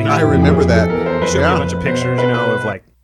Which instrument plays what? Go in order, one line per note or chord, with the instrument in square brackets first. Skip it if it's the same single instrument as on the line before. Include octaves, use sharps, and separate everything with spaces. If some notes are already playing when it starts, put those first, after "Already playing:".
Already playing: [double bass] A2 [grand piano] E4
[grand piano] G4
[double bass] F2 [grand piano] G4
[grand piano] G#4
[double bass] F2 [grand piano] G#4
[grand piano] A4
[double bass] E2 [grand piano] A#4
[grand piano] C5
[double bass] F2 [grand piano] B4
[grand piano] B4
[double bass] B2 [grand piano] C5
[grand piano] C5
B4
B4